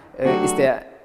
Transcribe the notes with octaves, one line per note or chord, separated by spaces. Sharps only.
F#3 A3 D4 F#4 G4